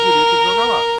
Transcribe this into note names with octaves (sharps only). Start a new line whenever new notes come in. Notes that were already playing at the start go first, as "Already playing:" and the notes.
Already playing: A#4